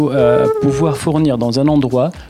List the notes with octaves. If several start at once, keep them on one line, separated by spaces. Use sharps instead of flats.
A4
A4
G#4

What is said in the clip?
pouvoir fournir dans un endroit